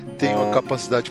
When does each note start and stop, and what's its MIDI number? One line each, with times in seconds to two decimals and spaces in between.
0.20 0.55 44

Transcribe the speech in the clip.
tenho a capacidade.